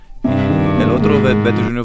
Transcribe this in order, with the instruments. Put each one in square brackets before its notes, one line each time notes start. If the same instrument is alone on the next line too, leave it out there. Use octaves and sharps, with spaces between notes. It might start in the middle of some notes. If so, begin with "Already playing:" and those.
[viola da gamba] G2 [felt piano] C3
[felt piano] D#3
A#3
[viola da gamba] G#2 [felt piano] G#3
[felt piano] G#3
F3